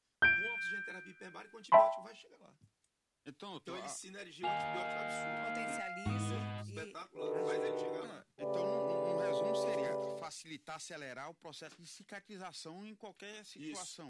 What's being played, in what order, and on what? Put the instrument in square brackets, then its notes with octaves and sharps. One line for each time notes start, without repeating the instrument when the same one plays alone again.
[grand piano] G6 D7
[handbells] E5 G5 A5 B5 C6
[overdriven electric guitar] A#3 D#4 [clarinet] F5 [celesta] G#5 F7
[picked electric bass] G#2 [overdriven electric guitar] F#4 D#5
[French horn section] D3 D#3 F#4 G4 A4 B4
C#3 A3 G4 B4 D5